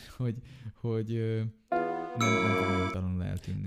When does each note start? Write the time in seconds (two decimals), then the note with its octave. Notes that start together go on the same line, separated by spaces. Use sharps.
1.72 E2 B3 F4
2.21 F#2 A#3 E4 D6 E6 C#7 D7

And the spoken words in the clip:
hogy, hogy nem, nem fog nyomtalanul eltűnni.